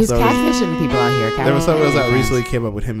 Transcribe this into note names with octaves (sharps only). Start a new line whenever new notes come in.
B3
G#4
E3
F#4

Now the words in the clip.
He's that was- catfishing people out here. there was catfishing something else that anime fans. recently came up with him.